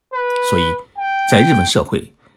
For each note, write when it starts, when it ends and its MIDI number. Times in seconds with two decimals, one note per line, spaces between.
0.14 0.78 71
0.98 1.66 79